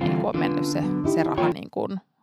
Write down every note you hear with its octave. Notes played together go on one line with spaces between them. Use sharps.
G2 D3 E3 C4 F4
D3 B3 C#4 F4
F#3 B3
D#4 E4 G4
F3 A#3 F4 C#5 G5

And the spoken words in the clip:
niin kuin on mennyt se, se raha niin kuin